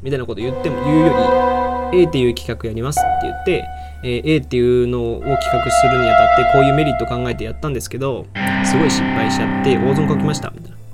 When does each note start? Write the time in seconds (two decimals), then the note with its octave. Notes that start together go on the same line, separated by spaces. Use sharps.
0.46 B3 C5
2.97 F#5
5.24 E5 F5
8.36 G2 C3